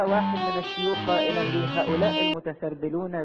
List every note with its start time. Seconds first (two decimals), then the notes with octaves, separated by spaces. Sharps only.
0.07 G2
0.37 F#4
0.64 G4
0.95 G#2
1.08 D#4
1.30 A3
1.41 C3
1.67 C#4
1.87 F2
2.02 D#4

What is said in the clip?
واحد من الشيوخ قائلا لي هؤلاء المتسربلون